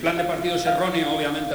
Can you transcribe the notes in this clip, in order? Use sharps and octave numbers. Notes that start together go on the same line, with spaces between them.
F5
F5